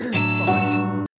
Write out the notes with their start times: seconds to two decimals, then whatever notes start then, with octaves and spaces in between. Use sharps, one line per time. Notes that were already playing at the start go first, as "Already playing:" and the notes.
0.13 A2 F#3 D4 E6
0.47 G2 F#4